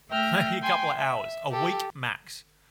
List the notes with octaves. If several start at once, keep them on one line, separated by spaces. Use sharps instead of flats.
A3 E5 G5 F6 A#6
G5 G#5 C6
E5
G4 A4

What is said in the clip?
maybe a couple of hours, a week max,